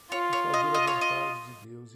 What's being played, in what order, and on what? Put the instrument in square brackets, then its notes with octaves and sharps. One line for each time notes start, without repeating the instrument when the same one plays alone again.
[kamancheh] F4 [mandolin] C#5
[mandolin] C#5
D#5
D#5
C#5
D#5